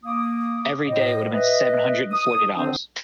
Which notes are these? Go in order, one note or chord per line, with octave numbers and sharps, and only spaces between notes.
A#3 D6 D#6
A2 C5 D#5
B4 D#5 E5
D#6
D3 D#3 F3 B3 C4 D4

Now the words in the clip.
every day it would have been seven hundred and forty dollars.